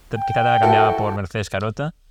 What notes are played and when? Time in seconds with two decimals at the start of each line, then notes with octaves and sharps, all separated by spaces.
0.18 G5
0.63 E4 F#4 A4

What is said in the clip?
quizá te la cambiaba por Mercedes Carota.